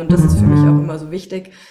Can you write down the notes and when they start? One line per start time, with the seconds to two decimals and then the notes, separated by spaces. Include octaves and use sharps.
0.09 F3
0.19 D#3
0.28 E2
0.37 G#2
0.46 D3